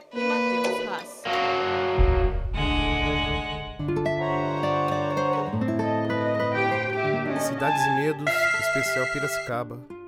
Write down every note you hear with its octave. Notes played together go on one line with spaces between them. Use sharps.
A#3 B4
F#3 A#3
C#2 A2 D3 G#3 F#5
G2 C5 C#5 F#5 A#5
D#5
D#5
G4 G5
G4 E5
C#4 D#5
G#5 A5
E5 F6 B6 C7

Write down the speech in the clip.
e Matheus Haas. Cidades e Medos, especial Piracicaba,